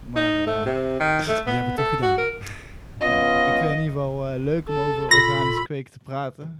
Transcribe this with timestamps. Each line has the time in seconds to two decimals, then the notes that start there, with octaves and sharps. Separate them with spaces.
0.16 D#4
0.47 A3
0.66 C3
1.00 D#3
1.28 A3
1.47 B3
1.78 A4
2.02 F#4
2.18 A#4
3.01 B3 C#4 F4 D#5
4.69 A4
5.11 A#2 F4 A4 B5 A#6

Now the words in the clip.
Maar eh, Je hebt het toch gedaan. nee, ik vind het in ieder geval eh, leuk om over organisch kweken te praten.